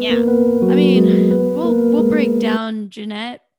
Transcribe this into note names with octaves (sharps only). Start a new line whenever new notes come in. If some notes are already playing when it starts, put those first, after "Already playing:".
Already playing: B3 B4
A#3 A#4
B3 B4
F#3 F#4
G#3 G#4
B3 B4
A#3 A#4
G#3 G#4